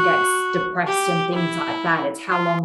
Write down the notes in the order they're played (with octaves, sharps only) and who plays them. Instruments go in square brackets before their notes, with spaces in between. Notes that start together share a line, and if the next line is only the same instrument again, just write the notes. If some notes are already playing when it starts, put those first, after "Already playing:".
Already playing: [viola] F#4
G4
E4
F4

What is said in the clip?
gets depressed and things like that. It's how long